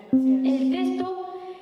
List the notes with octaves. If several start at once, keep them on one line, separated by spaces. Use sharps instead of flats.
C4